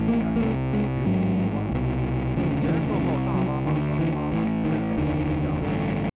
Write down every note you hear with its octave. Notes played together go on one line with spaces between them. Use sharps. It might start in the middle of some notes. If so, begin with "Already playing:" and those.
Already playing: A1 A2
A#3
A#3
C2 C3 A3
G#3
A1 G#2 F#3
C2 B2
E1 D2 C#3 F3
E3
E3
C2 C3 F3
F#3
D2 D3 D#3
E3
A1 A2 E3
D#3
F1 D#2 D3 D#3
A1 G2 D3